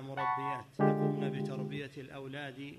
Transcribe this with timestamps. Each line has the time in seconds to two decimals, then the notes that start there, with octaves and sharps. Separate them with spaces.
0.17 F#5 A5 B5 C#6
0.79 D3 G#3 F4 G4